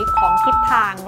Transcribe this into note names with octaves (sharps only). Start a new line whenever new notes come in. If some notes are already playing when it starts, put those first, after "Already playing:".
Already playing: E6
A5
E6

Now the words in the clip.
ของทิศทาง